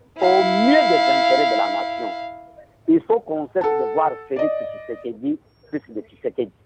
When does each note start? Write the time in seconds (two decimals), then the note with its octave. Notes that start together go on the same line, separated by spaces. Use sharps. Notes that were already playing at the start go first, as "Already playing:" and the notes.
0.19 E4 F5
3.61 A4 F#5 A5
4.36 D5 D#5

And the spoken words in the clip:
au mieux des intérêts de la nation. Il faut qu'on cesse de voir Félix Tshisekedi plus de Tshisekedi.